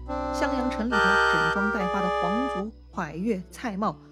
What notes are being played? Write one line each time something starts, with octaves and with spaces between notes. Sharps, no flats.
C4 D4
G4 A#4 D#5 A5 F#6 G6
G4 A#4
G#4 D5